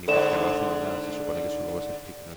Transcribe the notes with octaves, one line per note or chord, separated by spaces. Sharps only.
G#2 D3 A4 D5 E7